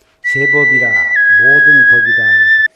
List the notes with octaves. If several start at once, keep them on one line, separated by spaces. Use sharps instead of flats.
B6
G#6
A6